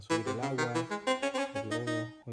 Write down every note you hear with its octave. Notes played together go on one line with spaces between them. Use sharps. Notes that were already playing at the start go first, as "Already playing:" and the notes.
E3
C3
C#3
D#3
E3
G#3
C4
C#4
C4
C#4
C#4
D#4
D#4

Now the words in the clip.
subir el agua, el oro o